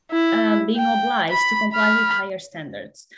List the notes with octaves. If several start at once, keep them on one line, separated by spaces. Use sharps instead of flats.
E4
G5
B5
B5 F6